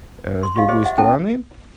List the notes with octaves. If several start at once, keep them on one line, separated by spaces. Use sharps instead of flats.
C6
F4 G4 D#5 F5
G4 G#4 C5 D#5
D#5 E5 F#5
C#4 E4 A4 G5 A5